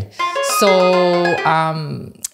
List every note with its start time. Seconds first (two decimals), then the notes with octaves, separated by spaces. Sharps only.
0.19 F4
0.35 C#5
0.49 D#6
0.67 G#4
0.80 D#6
0.93 F4
1.13 F#5
1.25 G#5
1.38 G4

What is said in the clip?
did. So um,